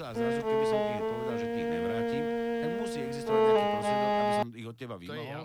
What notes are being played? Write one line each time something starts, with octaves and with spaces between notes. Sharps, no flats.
A#3
A3
G#3
A3
A#3
A3
G#3
G#3